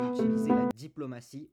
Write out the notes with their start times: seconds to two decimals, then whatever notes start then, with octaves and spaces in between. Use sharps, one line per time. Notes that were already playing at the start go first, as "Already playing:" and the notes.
Already playing: B3
0.19 A3
0.49 B3